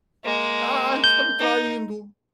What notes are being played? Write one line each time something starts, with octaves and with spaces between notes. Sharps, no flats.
G#3 A#3
G6
D#4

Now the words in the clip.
Ah, você está me traindo.